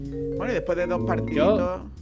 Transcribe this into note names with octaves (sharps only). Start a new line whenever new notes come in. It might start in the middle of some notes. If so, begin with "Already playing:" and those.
Already playing: C#3
A#4
C5
C#5
F4
A#3
A2 C4
C#4
A#3
F#2 C4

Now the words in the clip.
Bueno, y después de dos partiditos.